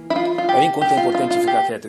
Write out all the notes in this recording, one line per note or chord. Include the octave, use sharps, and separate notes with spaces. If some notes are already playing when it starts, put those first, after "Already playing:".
Already playing: E3 A#3
E4
F4
F4
G4
G4
F4
F4
F4
G4